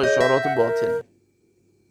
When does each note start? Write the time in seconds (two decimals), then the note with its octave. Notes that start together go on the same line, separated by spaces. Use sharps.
0.03 G#4 C#5 D#5 G6
0.21 E5 G6 A#6
0.43 F#5
0.57 A#4